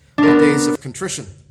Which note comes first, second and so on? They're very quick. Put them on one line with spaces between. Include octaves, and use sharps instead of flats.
D4 A#4 B3